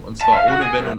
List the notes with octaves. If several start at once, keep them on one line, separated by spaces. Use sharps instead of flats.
A5
E5 F5
F#4
G#4
C2